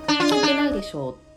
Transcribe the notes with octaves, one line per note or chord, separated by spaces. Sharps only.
D4
F4
G#4
D4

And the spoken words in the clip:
「聞いてないでしょう」っ